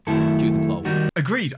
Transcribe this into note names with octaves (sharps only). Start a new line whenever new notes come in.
F#2 D#3 A3 E4 A4
D#3 G3 D#4 F#4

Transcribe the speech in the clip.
tooth and claw one. Agreed.